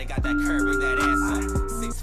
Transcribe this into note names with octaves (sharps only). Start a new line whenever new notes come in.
D4 F6
G4 F6
F6
D4 E6
G4
A#3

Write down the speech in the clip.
it, got that curve, bring that ass up. Six